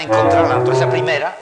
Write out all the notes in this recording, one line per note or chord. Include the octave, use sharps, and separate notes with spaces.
A2
G2
A2
B2
C3
B2